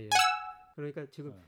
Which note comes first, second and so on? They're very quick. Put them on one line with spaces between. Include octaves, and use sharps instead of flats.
G#5 F#5 E6